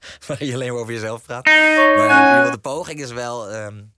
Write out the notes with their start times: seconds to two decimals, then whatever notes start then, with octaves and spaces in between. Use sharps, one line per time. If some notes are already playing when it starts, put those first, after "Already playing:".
1.47 D#4
1.78 C#5
2.09 C#4 F#5 G#5